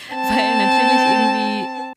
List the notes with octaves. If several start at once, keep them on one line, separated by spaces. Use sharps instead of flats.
C4 A5